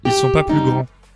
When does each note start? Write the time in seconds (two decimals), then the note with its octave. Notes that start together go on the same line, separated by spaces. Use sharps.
0.05 G4
0.49 F2 G3 D#4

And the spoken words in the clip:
Ils sont pas plus grands.